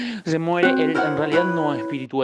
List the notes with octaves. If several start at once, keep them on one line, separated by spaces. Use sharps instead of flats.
C4 F#4
E4 A#4 C5 C#5 D#5 F#5
E4 G#4 B4 C#5 B5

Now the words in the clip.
Se muere el, en realidad no espíritu,